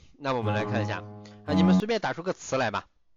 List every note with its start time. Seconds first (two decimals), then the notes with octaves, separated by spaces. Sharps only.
0.43 G#2
1.48 F#2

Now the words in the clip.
那我们来看一下啊，你们随便打出个词来吧，